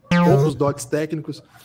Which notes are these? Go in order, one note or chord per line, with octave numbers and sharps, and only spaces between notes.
F3
C#3
D#3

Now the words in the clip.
poucos dotes técnicos,